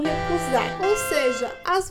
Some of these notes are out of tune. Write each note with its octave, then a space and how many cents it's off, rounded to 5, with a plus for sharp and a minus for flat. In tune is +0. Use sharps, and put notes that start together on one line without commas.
E3 +15 G4 +0
C5 +0 F5 -30